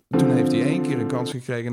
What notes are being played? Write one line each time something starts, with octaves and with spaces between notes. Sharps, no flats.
D3 F3 C4